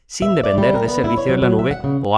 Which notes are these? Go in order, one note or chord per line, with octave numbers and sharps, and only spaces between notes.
E5
D5
G3
A#4
B3
E4
C#5
F#3
F#3
E5
F#5
C#3